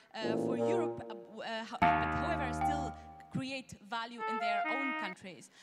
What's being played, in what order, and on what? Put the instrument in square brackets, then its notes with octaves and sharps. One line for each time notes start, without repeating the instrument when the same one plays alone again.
[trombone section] A1 A#2
A#2
[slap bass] D#2 [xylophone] F5 A5 C#7
[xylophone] G5
[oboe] A4
F5
D#4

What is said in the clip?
uh, for Europe, uh, but however, still create value in their own countries.